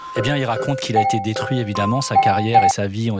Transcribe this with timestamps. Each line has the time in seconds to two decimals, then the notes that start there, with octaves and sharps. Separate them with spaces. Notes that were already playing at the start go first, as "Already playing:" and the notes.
Already playing: C6
0.16 C5
0.56 C5
0.96 G5
1.36 C5
1.75 C6
2.15 G5
2.54 G5